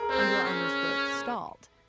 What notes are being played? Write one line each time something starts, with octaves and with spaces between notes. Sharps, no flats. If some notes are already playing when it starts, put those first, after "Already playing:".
Already playing: G#4 A#4
C4 C5
A#4
C#4